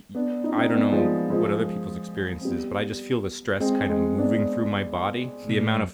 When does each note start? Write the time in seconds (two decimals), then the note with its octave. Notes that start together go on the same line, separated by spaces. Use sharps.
0.15 B3 D4
0.44 D#4
0.51 D4
0.58 C4 D#4
0.72 B3 D4
0.92 F3 G#3
1.30 F3 G#3
2.41 C4
2.45 G3 B3
3.60 G#3 C4
3.89 G#3 C4
4.18 B3 D4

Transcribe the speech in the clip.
I don't know what other people's experience is, but I just feel the stress kind of moving through my body. The amount of mm.